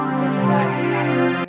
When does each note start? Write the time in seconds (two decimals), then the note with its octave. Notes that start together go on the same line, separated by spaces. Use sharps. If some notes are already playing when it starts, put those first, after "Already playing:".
Already playing: D3 G3 C4
0.40 C3 G3 D4 F4
1.06 F3 C4 F4